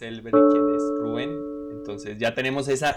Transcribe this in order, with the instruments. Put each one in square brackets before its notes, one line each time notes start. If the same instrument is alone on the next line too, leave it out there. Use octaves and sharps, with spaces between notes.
[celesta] D4 A4 C#5 C#6 E6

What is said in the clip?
Elber y quién es Rubén. Entonces ya tenemos esa